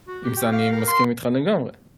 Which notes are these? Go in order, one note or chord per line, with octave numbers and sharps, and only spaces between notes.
F#4
G4
G5
F5
A#4
C6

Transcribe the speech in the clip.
עם זה אני מסכים איתך לגמרי.